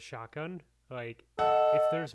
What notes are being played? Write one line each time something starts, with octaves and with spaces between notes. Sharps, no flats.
A4 D#5 F#5